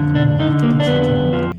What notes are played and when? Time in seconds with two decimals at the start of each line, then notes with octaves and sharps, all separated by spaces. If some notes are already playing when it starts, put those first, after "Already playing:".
Already playing: F2 D3
0.15 D4
0.39 D3 D#4
0.63 A#3
0.80 D4
0.86 F2 B3
1.33 F3